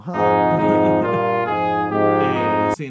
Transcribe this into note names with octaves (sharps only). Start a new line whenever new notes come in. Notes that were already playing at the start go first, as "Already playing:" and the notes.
F2 G#2 D#4
F2 G#2 D#4
G2 A#2 F4
F2 G#2 G#4
F2 G#2 G4
D#4